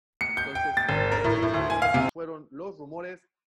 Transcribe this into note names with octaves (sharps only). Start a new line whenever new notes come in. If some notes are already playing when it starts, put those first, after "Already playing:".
C#7
G6
G5
A6
G#1
A#4
A2
A2
D2
G#5
F5
C3